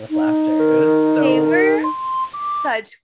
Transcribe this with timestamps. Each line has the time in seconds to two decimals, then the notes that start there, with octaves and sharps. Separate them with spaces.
0.10 D#4
0.59 A#4
1.84 C6
2.33 D6